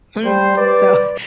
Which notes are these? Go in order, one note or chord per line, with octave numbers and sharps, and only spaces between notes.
G3 C5
B4 D5